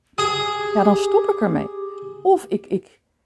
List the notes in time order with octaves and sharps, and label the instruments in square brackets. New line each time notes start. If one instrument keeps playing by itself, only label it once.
[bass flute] G4 [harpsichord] G#4